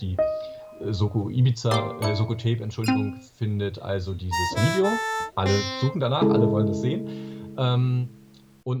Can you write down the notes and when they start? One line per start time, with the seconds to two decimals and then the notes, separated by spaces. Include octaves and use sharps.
0.19 D#5
1.71 A#3 G4 D5 C6 D6
2.02 D4 E4 C#7
2.84 C4 F6 D#7
4.32 A#5
4.56 E4
4.83 A4
5.46 C4
6.21 C#3 G#3 E4 A4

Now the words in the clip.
die Soko Ibiza, äh, Soko Tape, Entschuldigung, findet also dieses Video. Alle suchen danach, alle wollen das sehen. Ähm, und